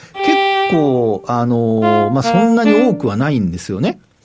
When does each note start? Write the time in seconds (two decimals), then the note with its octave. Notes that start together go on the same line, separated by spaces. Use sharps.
0.18 G4
1.82 F4
2.24 A#3
2.65 D4